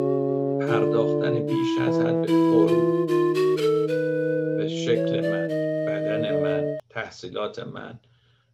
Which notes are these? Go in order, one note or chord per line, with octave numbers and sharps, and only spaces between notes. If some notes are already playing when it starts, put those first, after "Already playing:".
Already playing: C#3 F#4
D3 F4
E4
E3
E3 E4
F4
D#3 F4
F#4
A#4
A4
B4
E3
C#5
D5
D#3 D#5
D3